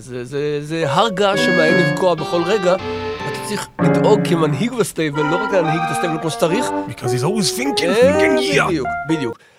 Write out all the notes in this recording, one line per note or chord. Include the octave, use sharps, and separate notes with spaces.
C#5
D#3 B3 C#5
D3 F3
G3 F4 G4
B1 F#2 B3 D4 A4 C5
A2 C3 G3 A5
A#1 D3 C#4 G#4
C4 A#4 B5
D#3 G#3 D4
A#3 G5 D#6
A#3
G2 D4
F#4
G#4
E6
F#2
G4
D#2
F5
A#4